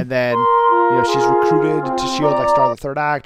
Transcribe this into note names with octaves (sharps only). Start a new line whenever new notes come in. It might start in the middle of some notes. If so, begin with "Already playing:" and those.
A#4 C6
F4
G#4
C4
D5 A#5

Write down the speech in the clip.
and then. You know, she's recruited to Shield, like start of the third act.